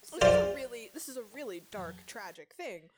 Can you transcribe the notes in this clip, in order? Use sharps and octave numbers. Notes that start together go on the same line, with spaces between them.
F4 C5 D5